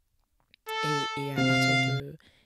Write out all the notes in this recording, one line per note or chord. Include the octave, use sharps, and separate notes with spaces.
A4
C3 F5